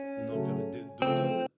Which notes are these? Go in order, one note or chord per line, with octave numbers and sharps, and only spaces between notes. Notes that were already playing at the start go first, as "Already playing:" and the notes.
Already playing: C#4
C#3 F#3 A3
C#3 F3 A3 C4